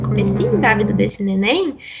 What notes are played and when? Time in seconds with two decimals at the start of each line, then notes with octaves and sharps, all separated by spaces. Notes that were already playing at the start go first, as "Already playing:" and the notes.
Already playing: D2 C3
0.19 G3
0.35 G#3
0.52 G#3